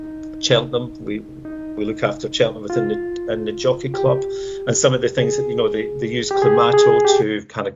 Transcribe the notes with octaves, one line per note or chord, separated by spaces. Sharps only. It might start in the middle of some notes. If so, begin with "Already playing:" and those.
Already playing: D#4
D#4
F4
G4
G#4
G4
G#4
G#4
G4